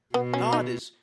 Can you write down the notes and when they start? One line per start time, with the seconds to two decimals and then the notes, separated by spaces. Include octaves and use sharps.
0.14 B2 B3
0.33 C#4
0.53 D#4